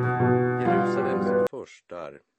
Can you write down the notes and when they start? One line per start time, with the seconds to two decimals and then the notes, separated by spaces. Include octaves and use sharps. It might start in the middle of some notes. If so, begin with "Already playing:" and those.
Already playing: B2
0.20 B2
0.65 G3 F4
0.96 G4
1.11 G3
1.26 B4